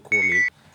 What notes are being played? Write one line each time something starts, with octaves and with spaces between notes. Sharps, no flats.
C#7
C7
B6